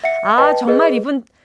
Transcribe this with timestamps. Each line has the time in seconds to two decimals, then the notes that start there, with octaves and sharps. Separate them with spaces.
0.04 E5 F#5 C#7
0.38 B4 D#5 G5 A5
0.67 G#4 B4 D#5